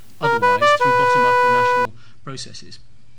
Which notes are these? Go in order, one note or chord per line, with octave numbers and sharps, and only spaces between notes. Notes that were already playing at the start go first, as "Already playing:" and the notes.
A#4
B4
D5
B4